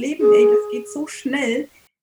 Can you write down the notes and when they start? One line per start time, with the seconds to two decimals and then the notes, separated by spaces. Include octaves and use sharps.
0.20 G#4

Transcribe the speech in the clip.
Leben, ey, das geht so schnell.